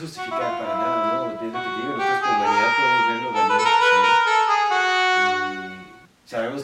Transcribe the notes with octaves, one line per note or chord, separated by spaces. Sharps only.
F#4
E4
F4
E4
F#4
G4
G#4
A#4
A4
B4
A4
A#4
B4
A#4
A4
G#4
F#4